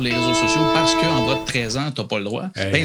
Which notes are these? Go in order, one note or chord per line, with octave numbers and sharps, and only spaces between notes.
E4 A4